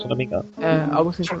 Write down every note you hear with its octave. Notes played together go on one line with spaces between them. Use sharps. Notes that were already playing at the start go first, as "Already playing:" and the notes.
Already playing: G#3
A3
D#3
D3